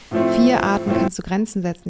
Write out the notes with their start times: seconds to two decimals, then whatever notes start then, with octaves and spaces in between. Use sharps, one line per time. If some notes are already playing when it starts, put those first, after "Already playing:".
0.11 A2 F3 A3 C4
0.87 A2 F3 A3 C4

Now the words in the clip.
vier Arten kannst du Grenzen setzen.